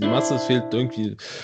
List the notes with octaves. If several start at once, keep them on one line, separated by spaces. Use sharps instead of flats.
D4 E4 C5